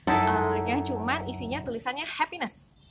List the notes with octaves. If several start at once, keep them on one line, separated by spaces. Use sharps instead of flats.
F#2 D#4 E4 A4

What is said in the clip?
eh, yang cuman isinya tulisannya happiness